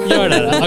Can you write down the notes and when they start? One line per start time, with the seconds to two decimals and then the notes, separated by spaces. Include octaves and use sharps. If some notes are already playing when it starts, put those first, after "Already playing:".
Already playing: G3 A#4
0.11 C5
0.18 F2
0.32 A4
0.47 D3